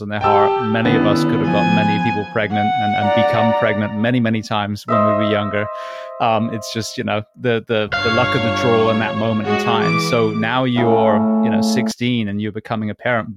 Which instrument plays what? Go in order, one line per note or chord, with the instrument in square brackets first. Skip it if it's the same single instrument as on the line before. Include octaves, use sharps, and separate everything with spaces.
[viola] G4 [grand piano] G5 A5 E6
[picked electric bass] D3 D#3 C#4 [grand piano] B3 [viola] E4
[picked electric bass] F3 [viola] G#5
[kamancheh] F#5
[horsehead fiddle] D5 A#5
[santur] C5 D#5 E5
[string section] G1 C#5 [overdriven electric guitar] F5
[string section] G#3 F#4
E3 D6
[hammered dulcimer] A2 C#3 A3 A4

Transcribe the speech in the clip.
on their heart. Many of us could have got many people pregnant and, and become pregnant many, many times when we were younger. Um, it's just, you know, the the the luck of the draw in that moment in time. So now you're, you know, 16 and you're becoming a parent.